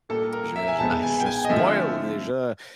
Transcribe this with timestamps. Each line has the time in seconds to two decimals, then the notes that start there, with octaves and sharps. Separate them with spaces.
0.09 A#2 G3 A#3 A4
0.33 A#4
0.56 E5
0.68 G#5
0.79 B2 G#3 B3 A5
1.03 G#5
1.20 G5
1.26 G#5
1.45 D#5
1.49 D3 F3 A3 C4 E5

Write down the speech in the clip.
Je, je, spoil déjà